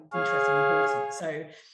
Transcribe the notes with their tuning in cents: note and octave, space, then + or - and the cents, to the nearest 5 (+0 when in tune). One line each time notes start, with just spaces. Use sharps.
G#4 +0 C#5 -20 F5 +0